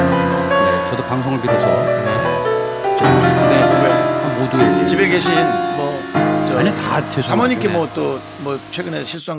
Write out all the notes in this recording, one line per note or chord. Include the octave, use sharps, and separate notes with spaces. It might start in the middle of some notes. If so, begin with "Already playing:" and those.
Already playing: F#1 F2 C#3 F3 C5
B4
C5
C#5
B1 B2 G#3 D5
E5
D#5
D5
C#5
B4
A4
G4
G4
F1 F2 C3 D#3 G3 F#4
F4
D#4
D4
F4
E4
D#4
E4
E4
F#2 D3 F#3 F4
F#4
F4
G#1 G#2 D#3 G#3 F4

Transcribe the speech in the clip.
맞아 맞아. 네, 저도 방송을 빌어서. 네. 네. 죄송합니다. 네. 누구에게? 아, 모두에게. 집에 계신 뭐 저, 아니, 다 죄송하죠. 사모님께 네. 뭐또뭐 최근에 실수한